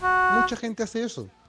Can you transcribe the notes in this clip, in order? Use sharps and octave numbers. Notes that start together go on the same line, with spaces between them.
F#4